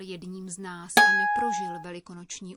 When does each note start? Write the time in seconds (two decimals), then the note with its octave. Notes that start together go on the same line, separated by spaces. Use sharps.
0.97 G#5